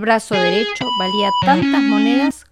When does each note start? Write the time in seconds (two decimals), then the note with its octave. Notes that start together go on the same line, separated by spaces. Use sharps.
0.33 G#4
0.82 B5
1.43 F#3
1.62 C#4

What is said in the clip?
brazo derecho valía tantas monedas